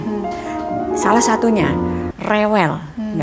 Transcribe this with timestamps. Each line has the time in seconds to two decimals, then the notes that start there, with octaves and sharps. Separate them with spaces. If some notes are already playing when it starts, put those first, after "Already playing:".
Already playing: A#2 G#3 D#4
0.24 F4 F5
0.40 F5
0.46 D#4 D#5
0.68 A#2 F#3 D4 F4 F5
0.80 F#4 F#5
0.91 G#4 G#5
1.02 B4 B5
1.13 A#4 A#5
1.59 F2 F3 B3 D4